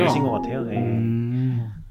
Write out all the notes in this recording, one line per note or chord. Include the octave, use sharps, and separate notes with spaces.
C3 A#5
F3 G#5
A#3
F3
D#4 F5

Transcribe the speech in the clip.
만드신 것 같아요. 예. 음,